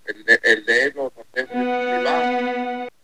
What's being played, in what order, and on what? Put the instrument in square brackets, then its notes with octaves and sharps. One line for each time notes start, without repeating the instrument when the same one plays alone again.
[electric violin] B3 F#5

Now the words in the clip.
El de, el de él lo noté muy, muy bajo.